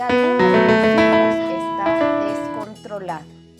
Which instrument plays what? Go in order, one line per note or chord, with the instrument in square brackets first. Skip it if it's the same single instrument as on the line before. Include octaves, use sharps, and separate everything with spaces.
[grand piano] B3
F#3
A3
A3
A3
E4
E4
E4
D4